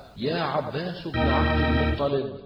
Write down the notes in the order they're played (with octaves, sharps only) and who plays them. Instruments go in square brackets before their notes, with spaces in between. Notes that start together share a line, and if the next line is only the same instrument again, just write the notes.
[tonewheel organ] D#2 A#2 D#4 D#5 G5 E6